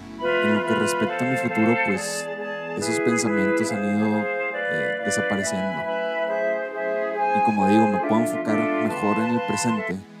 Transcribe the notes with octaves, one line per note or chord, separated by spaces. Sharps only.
F4 B4 E5 B5
F4 B4 E5 B5
A4 C5 F5
A4 C5 F5
G#4 D5 A5
G#4 D5 A5
E4 G#4 B4
E4 G#4 B4
G#4 C5 F5
G#4 C5 F5
B4 D5 F5
B4 D5 F5
B4 E5 G#5 B5
B4 E5 G#5 B5
G#4 C5 E5
G#4 C5 E5
G#4 C5 G#5
G#4 C5 G#5
D4 F4 A4 E5
D4 F4 A4 E5
B4 F5 A5 C6
B4 F5 A5 C6
A4 E5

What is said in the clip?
en lo que respecta a mi futuro, pues esos pensamientos han ido eh, desapareciendo. Y como digo, me puedo enfocar mejor en el presente,